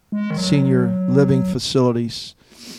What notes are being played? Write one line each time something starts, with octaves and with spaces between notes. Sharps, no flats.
G#3
D#3
F#3